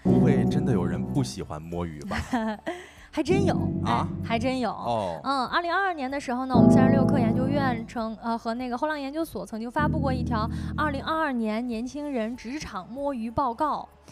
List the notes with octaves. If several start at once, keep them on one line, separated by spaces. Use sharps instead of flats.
C2 B2 F#3
G1 F#2 E3
B1 A2 E3 G3 B3
E1 E2 D#3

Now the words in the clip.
不会真的有人不喜欢摸鱼吧？还真有啊，还真有哦。嗯，二零二二年的时候呢，我们三十六氪研究院成呃和那个后浪研究所曾经发布过一条二零二二年年轻人职场摸鱼报告。